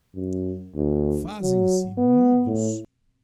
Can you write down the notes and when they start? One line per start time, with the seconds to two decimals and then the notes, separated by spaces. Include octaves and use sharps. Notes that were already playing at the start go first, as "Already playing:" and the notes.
0.15 F#2
0.76 D2
1.42 F#3
1.98 B3
2.47 A2